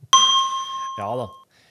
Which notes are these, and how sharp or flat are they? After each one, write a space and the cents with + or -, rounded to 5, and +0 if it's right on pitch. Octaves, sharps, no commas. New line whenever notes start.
C6 +35